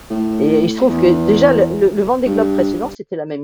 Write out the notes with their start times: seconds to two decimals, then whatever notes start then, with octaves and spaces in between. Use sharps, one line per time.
0.10 A2
0.89 E2
2.26 G2